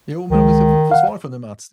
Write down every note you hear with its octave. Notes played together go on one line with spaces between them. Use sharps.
C#2 D#3 G#3
F5 F#5